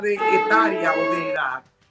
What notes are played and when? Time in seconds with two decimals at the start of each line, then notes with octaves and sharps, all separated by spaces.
0.18 A4
0.53 E4
0.85 C#5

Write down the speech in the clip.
de etaria o de edad